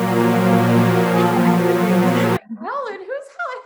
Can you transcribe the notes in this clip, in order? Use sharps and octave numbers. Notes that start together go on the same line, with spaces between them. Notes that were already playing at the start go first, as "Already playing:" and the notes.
Already playing: A#2 F3 F#3 A#3
F3
F#3
A#2 A#3